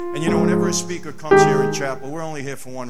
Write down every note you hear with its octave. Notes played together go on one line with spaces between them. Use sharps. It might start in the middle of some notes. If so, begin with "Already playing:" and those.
Already playing: F4
G#2 F3 G#3
D#3 G#3 G4